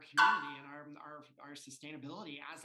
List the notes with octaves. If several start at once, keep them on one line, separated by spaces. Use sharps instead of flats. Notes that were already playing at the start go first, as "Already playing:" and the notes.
A5 B5 C#6 F6 F#6